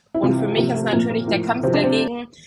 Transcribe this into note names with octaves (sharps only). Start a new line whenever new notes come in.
E4
C3 E3 G3 F4
E4
C3 F3 A#3
A3
A#2 F3 A#3
A#3
A2 F3
C3 F3 C4
D4
C4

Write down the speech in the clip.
Und für mich ist natürlich der Kampf dagegen